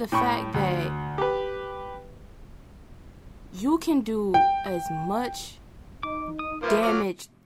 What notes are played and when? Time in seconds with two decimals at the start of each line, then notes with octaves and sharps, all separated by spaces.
0.12 A2 G5 B5 C#6
0.54 D2
1.18 G4 B4
4.34 G5
6.03 D#4 D6
6.39 D#6
6.63 F3 A#3 B4 C5 E5
6.82 F#3 F4 D6 F6